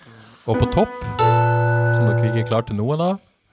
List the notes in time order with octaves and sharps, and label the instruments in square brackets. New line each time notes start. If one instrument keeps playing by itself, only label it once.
[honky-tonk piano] B3
[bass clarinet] A#2 [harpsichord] A4 [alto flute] B4